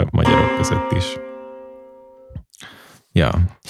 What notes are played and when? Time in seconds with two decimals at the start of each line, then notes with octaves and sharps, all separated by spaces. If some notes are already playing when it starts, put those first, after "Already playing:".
0.25 A#3 C4 G4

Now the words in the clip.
a magyarok között is. Ja,